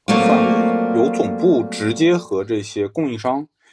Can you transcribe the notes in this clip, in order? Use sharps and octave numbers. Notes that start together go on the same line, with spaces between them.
F#3 G3 A3 A#3 C4 F4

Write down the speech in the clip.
范围由总部直接和这些供应商